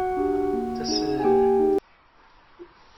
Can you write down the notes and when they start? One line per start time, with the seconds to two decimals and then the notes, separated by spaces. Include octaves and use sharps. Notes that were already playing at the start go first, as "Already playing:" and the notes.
Already playing: F#4 F#5
0.17 D4 G4
0.53 A#3
0.88 D#4 G#4
1.20 G#5
1.24 A#3 G4 G5
1.59 D#4 G#4